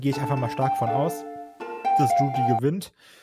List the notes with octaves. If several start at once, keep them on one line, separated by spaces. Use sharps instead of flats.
D4 A4 A5
A5
G5
D4 A4 F5
F4 A#4 A5
G5
F5
F4 A#4 G5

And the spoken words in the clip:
gehe ich einfach mal stark von aus, dass Drew die gewinnt.